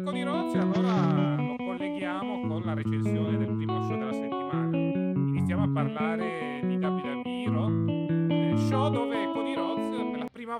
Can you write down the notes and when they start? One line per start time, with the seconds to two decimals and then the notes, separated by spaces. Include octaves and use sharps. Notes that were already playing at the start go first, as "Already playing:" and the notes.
Already playing: F#3
0.13 B3
0.34 E4
0.54 F#3
0.75 F#3
0.96 D3
1.17 D4
1.39 B3
1.59 B3
1.80 D4
2.02 D4
2.22 B3
2.43 A2
2.64 A2
2.85 A2
3.06 G#3
3.27 A2
3.48 A2
3.69 F#4
3.90 A3
4.11 C#4
4.32 F#4
4.53 E3
4.74 C#4
4.95 F#3
5.16 C#3
5.37 F#2
5.58 C#3
5.79 A3
6.00 A3
6.21 F#4
6.41 B3
6.63 F#3
6.84 F#4
7.04 B3
7.25 B3
7.46 A2
7.67 E3
7.88 D4
8.09 E3
8.31 D4
8.52 A2
8.72 G#4
8.93 C#4
9.14 E4
9.35 C#4
9.57 E4
9.77 A3
9.98 B3